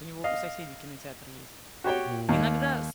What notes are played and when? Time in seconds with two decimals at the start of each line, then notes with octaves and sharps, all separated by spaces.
0.24 D#5 F5
1.84 F#4 G4 C#5 G5
2.29 D#2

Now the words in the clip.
у него у соседей кинотеатр есть. М, Иногда с